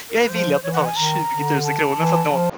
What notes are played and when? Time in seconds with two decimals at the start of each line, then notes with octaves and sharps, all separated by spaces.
0.10 A#4
0.19 B4
0.29 F3 C5
0.63 E3 C#5
0.73 F#5
0.85 G#5
0.96 D#3 A#5
1.30 D3
1.64 A5
1.98 E3
2.31 F3